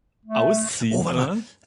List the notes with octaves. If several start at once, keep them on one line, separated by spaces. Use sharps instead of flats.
A3